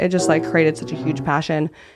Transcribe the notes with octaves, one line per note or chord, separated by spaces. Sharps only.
A#2 E4 G4 A#4 C#5 F#5
B2
C3
C#3